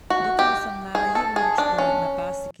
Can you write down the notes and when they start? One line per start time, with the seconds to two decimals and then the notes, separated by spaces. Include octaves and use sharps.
0.10 F#4
0.39 G4
0.95 G#4
1.15 A4
1.36 G#4
1.58 D4
1.78 C#4